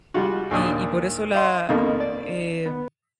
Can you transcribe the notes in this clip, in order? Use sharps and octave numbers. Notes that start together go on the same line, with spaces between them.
G3 G#3 F4 F#4
D#2 A#2 D4 D#6
D#5 F5 C6
F2 B2 D3 D#3 A3 A#3
D5
B3